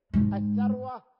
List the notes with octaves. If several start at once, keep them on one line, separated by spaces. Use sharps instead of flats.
G#2 G#3